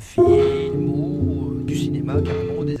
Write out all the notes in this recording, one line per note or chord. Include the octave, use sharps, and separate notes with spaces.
F4
F2 G#4
D3 F3
F2
D3 F3
F2 A4
D3